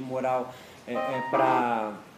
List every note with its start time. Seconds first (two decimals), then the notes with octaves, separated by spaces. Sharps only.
0.95 C4 D#5
1.13 A#5
1.33 C4 D#4 E4 G4 G#4